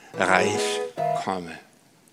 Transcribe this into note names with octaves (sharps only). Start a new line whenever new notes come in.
E3
G#2 F#4 G#4
B3 D#5
G2 D#3 E5 F5